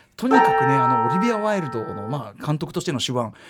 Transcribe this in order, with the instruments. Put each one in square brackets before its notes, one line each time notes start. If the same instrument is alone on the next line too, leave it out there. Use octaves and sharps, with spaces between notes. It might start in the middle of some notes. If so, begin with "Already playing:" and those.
[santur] A4 G5 A#5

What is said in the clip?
とにかくねあのオリビア・ワイルドの、まあ、監督としての手腕